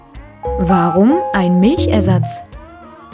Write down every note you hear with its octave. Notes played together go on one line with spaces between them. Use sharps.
C2 B4 G#5
G5 G#5 D6 E6
C5 G#5
F2 D#4 F4 C#5
A#2 D#3
F5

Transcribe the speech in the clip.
Warum ein Milchersatz?